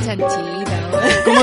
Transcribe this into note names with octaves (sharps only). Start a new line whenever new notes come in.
G4 C#5
D5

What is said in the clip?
chanchita, güey. ¿Cómo